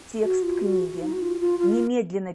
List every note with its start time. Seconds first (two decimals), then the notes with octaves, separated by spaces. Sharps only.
0.23 F#4
0.42 F4
0.62 G#4
0.65 F#4
1.00 D#4
1.12 F#4
1.20 F4
1.40 F4
1.59 F4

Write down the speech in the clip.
текст книги, немедленно